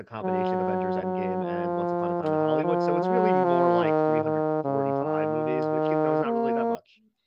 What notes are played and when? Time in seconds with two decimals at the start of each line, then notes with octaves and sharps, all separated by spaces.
0.23 F#3
1.03 F#3
1.43 F3
2.24 D#3
2.64 F3
3.03 F#3
3.44 F3
3.83 D#3
4.24 D#3
4.65 C#3
5.04 D#3
6.25 A#3